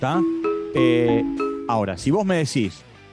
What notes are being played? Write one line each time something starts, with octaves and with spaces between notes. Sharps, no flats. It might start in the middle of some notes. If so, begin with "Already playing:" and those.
E4
G#4
E4
C#4
G#4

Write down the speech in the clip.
Eh, ahora, si vos me decís,